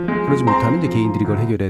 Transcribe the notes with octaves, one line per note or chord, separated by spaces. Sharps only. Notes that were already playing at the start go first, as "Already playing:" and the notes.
Already playing: F3
G#3
G#3
C4 A#5 C6
F3
F3
F3
D2